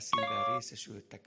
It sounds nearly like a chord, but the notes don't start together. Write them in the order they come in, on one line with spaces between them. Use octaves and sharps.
C#6 C#5 F5 D6